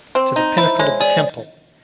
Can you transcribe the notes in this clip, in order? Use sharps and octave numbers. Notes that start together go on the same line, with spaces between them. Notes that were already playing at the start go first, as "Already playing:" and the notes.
C4
D#4
E4 C5
G#3 C#5
G#4 D5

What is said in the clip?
to the pinnacle of the temple